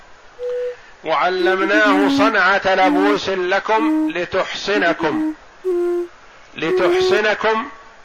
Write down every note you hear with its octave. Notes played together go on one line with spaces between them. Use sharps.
B4
F4
F#4
E4
D#4
C#4
D4
C#4
D4
D#4
D4
D#4
E4
D#4
F#4
F4
F#4
F4
F#4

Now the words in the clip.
وعلمناه صنعة لبوس لكم لتحصنكم لتحصنكم